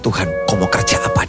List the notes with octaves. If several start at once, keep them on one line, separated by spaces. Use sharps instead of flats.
A#2 F3 A#3 C#5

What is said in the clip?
Tuhan, kau mau kerja apa